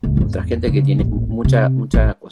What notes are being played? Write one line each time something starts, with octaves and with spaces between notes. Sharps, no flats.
D1 C#2
G#1 E2
C#3
D#1 A1
C3
A1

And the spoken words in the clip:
Otra gente que tiene mucha, mucha